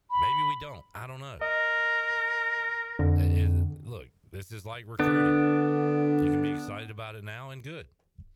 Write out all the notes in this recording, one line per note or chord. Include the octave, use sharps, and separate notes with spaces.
B5
A#4 D#5
F2 D3
D3 B3 D4